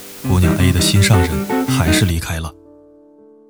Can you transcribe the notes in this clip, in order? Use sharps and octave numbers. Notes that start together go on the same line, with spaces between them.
C3
E3 G3 D#4
C3
E3 G3 D#4
G3
C4 F#4 A4
G3
C4 F#4 A4
C3
F#3 A3 D#4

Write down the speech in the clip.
姑娘 A 的心上人还是离开了。